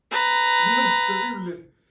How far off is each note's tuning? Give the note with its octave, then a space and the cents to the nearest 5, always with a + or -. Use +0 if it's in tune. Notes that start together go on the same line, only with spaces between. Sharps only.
B4 +15 A#5 +0